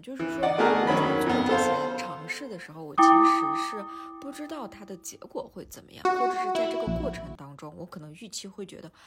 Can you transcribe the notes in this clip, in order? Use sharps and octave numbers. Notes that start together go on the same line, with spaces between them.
E3
D#4 D5 F#5
A3 B3 F#4 G#4 A#4
D#3 F#3 C#4 B5
F2 B3
A4 C5 F5
E4 G5 D6 D#6
F#4
E4
A#1